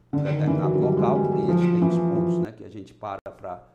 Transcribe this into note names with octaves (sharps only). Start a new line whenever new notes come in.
D3
D#3
E3
F#3
F#3
G3
G#3
G3
F#3
F3
E3
F3